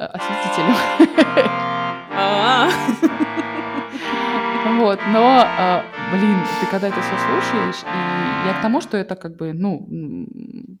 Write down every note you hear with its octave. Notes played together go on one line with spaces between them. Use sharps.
G3 D4 F4 C5
C3 F3 A#3 F4
D3 G3 A#3
A2 E3 A#3
E3 G3 A#3
F3 A3 E4 A#4
A#3 D4 A4
A#2 F3 C4 E4 G4
D3 F3 A3 C4 F4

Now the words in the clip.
Осветителем. А. Вот, но, а, блин, ты когда это все слушаешь, и я к тому, что это как бы, ну,